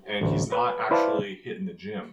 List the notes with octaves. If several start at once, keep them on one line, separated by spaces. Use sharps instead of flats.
A1 D2
B4
E4 B4 C5 D5 F5 A5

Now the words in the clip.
and he's not actually hitting the gym.